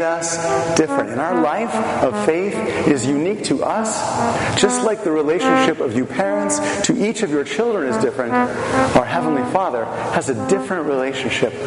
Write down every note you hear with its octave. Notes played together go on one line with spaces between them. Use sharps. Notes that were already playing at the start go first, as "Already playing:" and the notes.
G4
C#4
B3
A3
G#3
A3
G#3
A3
A#3
B3
C4
D4
A3
B3
C4
B3
C4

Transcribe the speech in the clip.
us different. And our life of faith is unique to us, just like the relationship of you parents to each of your children is different. Our Heavenly Father has a different relationship